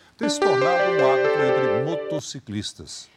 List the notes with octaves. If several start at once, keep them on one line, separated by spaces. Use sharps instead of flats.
D4
G4
C5
D5
C5
A4
A4
G4
D5